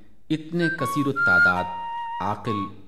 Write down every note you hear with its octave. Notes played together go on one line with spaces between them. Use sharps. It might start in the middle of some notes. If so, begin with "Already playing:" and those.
G6
C#6
F6
A#5
C#6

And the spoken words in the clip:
اتنے کثیر التعداد، عاقل،